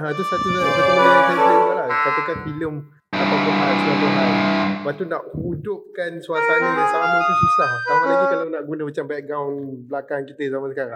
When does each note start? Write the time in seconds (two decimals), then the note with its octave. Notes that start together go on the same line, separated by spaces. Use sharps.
0.13 D5
0.59 C#3 C5
0.98 C#4 B4
1.37 E3 D4 A4 B4
1.90 D3
3.13 G2 E3
6.35 A#4
6.61 C4
6.76 G#4
7.01 F5
7.20 D#6
7.61 G6
7.86 B4
8.05 C#4